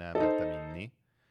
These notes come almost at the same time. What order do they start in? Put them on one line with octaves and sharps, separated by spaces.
A4 D#5 D#4 C5